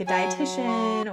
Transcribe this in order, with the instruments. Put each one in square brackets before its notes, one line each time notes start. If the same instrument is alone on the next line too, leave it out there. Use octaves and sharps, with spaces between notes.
[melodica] F#3 G#5
F#3
F#4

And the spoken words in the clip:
a dietitian